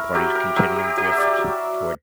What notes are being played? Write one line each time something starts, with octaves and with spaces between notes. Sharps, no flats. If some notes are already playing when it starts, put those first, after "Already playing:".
Already playing: E4 A#4 C#5
F#3 G4
A#4
F#3 G4
G4
F#3 G4
E5
D5
F#3